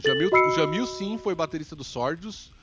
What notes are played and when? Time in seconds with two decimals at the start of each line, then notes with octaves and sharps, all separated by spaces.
0.05 A4 A6 F#7
0.32 F#4 D#5 B5 E6 C7 C#7